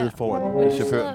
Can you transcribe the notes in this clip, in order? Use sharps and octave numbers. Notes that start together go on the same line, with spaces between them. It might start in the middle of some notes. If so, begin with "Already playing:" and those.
A#2
C4
G3
C#3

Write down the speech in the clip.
sidde foran men, øh, du chaufføren.